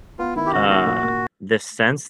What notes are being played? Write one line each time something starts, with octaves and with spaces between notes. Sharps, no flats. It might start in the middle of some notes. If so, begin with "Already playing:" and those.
B3 F4
D#3 E4
G4
C#3 F#4
D#2 F#4
A#2
A#3